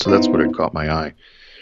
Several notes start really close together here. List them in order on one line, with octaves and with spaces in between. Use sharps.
C5 D#4 B3 E4